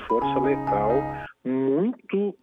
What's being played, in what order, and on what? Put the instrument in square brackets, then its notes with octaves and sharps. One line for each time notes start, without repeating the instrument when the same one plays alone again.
[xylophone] B5
[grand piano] C#3 [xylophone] G#5
[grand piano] D#4
[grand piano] C#2 [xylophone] G#5
[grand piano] D#4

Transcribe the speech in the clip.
força letal muito